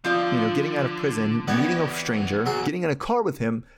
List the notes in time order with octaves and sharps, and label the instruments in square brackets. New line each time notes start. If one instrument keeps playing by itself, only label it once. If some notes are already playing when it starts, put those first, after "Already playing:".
[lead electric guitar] D3 [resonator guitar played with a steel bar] F3 F4 D5
[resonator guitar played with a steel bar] E3 C#5 D5 [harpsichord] B3 [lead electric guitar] F#4 G4
[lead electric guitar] C4 F#5
[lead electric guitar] B1 [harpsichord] F#3 G#4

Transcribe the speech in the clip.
you know, getting out of prison, meeting a stranger, getting in a car with him,